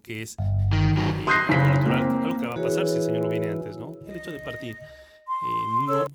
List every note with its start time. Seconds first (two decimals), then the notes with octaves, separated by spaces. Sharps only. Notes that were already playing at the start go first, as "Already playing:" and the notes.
0.39 G1
0.73 D#3
0.97 D#3 F#3
1.27 C6 D#6 F#6 G6 A#6 C7
1.49 F#1 C#3 B6
1.86 A#3 C4
2.56 E3 F#4 G#4 C#5
4.06 D#5
5.27 C6
5.87 A4 C#5 E6